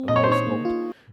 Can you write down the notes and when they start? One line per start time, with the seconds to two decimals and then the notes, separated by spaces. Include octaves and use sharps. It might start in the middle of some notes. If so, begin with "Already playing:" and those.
Already playing: C4
0.08 A#2 D#5
0.16 C#5
0.24 C5
0.28 D#4 C#5
0.47 A#3
0.65 F4